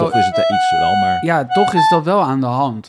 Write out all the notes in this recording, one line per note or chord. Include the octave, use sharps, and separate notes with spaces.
F#5
E5
F#5
F#5
A5